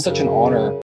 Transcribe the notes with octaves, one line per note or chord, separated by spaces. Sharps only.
F#2 C#3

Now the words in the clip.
such an honor